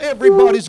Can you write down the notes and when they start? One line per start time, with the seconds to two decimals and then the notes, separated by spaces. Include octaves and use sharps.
0.24 G4